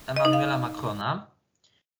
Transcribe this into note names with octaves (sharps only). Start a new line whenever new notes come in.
D#5
D#4
F5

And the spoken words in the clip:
Emmanuela Macrona,